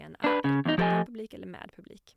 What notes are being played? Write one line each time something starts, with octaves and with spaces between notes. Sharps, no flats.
D4 B4
C#3
E2 D#4
F3 G4 A4 D#5 G#5